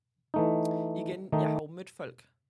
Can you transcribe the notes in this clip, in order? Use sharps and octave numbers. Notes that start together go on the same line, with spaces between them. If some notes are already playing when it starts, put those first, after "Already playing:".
E3 A3 D#4
D#3 A3 D#4